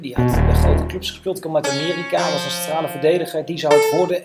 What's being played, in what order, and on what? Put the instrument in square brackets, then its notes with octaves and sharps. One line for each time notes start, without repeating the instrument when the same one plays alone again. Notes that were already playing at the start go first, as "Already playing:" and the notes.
[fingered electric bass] B2
D#1
[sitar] C#4
F3
A4